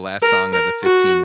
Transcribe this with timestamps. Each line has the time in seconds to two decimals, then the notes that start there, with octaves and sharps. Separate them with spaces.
0.22 A#4
0.52 A#4
0.84 F#4